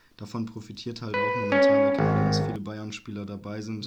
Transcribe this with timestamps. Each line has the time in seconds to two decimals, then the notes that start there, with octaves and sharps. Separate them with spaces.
1.14 B4
1.52 C#4
1.99 G#1